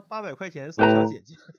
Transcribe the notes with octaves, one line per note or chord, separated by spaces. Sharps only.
A2 G4 B4 A#5